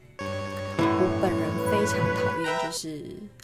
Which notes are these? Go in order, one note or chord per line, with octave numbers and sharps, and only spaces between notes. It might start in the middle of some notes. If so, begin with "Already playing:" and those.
G2 C#5
F#2 A2 E3
B4
E5 G5 A#5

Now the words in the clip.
我本人非常讨厌，就是